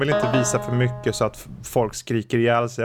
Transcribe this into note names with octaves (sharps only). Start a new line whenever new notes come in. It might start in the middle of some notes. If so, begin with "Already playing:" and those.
G#3
A3
G#3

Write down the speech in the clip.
vill inte visa för mycket så att folk skriker ihjäl sig.